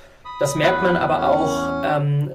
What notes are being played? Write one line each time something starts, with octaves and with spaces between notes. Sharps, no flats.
B5 D#6
E2 A2 B4
C#4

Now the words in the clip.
Das merkt man aber auch ähm,